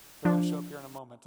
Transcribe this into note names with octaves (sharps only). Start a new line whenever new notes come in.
F3 D4